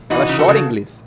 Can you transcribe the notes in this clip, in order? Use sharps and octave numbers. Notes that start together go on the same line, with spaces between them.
E3 D#4 F#4
C#3
F#4 A4
C#3